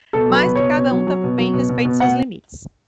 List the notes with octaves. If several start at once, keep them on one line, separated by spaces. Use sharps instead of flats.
B2 A4
F#3
B4
B2
C#5
B2
B2
F#3
F#3
B2
F#3
B2
B2
B2
B2 F#5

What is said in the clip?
mas que cada um também respeite seus limites.